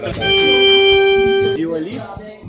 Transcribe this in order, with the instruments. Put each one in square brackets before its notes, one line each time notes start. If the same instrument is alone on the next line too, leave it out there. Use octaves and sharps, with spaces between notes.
[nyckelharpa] G4 G5